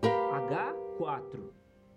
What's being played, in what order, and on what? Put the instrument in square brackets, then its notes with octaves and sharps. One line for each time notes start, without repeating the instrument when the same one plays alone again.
[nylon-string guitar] G4 A#4 B4 F5